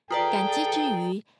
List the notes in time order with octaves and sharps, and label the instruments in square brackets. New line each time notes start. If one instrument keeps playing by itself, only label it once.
[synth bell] F4 B4 D5 [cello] G#4 A4 [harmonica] G5 [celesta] A#5 D#6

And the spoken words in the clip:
感激之余，